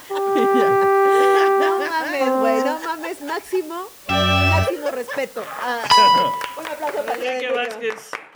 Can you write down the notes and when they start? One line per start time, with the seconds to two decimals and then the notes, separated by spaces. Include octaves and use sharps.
0.11 G4
2.21 C4
4.09 F#2 D5 E5 G5
5.91 B5